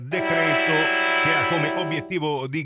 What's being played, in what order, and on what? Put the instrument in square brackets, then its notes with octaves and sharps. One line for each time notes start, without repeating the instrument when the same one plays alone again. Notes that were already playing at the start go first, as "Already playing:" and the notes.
[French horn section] F#3 G3 E4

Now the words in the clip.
decreto che ha come obiettivo di